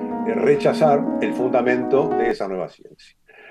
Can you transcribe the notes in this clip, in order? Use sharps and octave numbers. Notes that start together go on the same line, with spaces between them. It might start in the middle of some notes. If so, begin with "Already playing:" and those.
Already playing: G#3 A#3 B3 D#4
A#3
G#3
A#3
G#3
A#3
A#3
B3
C#4
D#4
C#4
D#4
C#4
B3
D#4
F#4
G#4
F#4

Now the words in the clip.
eh, rechazar el fundamento de esa nueva ciencia.